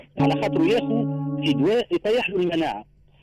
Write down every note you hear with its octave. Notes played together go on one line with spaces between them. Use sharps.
D3 C#4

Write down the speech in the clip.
على خاطر ياخذ في دواء يطيح له المناعة.